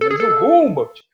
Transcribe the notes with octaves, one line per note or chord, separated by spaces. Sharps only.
A4
G#4
A4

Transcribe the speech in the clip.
mas o Humboldt